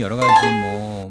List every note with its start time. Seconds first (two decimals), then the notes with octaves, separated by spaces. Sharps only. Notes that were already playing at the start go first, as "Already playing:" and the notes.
0.21 C5
0.29 A5
0.36 G#5
0.43 G#4